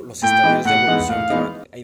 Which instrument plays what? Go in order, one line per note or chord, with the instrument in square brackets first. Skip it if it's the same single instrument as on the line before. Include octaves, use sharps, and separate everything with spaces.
[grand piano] A2 [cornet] G5
[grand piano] E3 G#3 B3 D#4
[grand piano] A2 [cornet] F#5
[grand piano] E3 G#3 B3 D#4
[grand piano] A2 [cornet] F5
[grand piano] E3 G#3 B3 D#4